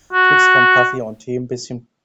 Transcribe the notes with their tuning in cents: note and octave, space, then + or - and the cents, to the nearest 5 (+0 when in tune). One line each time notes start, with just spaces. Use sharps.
F#4 +0